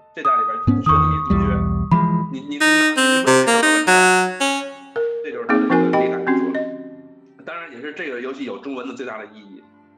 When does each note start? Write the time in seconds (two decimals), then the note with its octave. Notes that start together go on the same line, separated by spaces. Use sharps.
0.25 D#6
0.67 G#2 B3 C#4
0.86 E2 D#3 C#6 D#6
1.30 B1 E2 G3
1.91 E3 F3 G#3 B5
2.61 D#4
2.97 C4
3.27 C3
3.47 A#3
3.62 D#4
3.87 F#3
4.41 C#4
4.96 A#4
5.49 A#3 C4 D#4 G#4
5.70 F3 C4 D#4 F#4 A#4 G#5
5.93 G4 D#5 G5 B5
6.27 C4 C#4 F#4
6.55 D#5